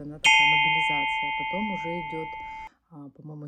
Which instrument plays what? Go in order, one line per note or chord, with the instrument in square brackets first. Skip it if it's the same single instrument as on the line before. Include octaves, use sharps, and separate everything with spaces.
[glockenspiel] A5 C7 C#7 D#7 F7 G7